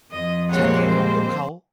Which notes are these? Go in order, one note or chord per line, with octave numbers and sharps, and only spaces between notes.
F2 D#5
A#2 G3 G#3 A#3 C4 C#5 F#5
C5